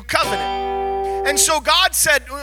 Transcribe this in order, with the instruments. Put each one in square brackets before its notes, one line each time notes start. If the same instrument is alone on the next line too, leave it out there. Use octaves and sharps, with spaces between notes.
[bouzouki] G3 B3 D#4 G4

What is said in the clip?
covenant. And so God said,